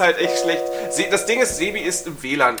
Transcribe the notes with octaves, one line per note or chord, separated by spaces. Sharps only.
F4 B4 C#5 D#5 F#5